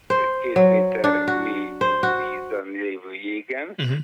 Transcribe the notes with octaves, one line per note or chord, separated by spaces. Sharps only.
C5
F#3
D4
F#4
C5
F#4